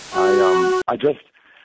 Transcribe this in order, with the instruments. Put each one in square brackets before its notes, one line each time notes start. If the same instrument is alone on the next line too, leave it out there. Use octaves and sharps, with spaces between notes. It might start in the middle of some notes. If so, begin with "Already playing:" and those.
[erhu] F#4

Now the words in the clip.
I um I just